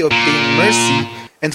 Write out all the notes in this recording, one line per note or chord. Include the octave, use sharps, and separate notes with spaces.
A#2